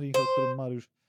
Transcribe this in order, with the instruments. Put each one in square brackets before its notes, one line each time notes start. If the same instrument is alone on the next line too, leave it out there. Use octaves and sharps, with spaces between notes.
[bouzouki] C5